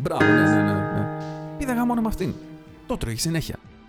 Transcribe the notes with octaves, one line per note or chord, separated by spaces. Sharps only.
D#3 G#4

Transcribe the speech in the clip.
Μπράβο, ναι, ναι, ναι. ναι. Πήδαγα μόνο με αυτήν. Το τρώγει συνέχεια.